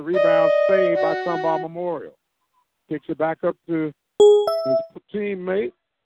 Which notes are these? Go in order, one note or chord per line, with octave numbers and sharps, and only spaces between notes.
D5 D#5
F#4
G#4
E5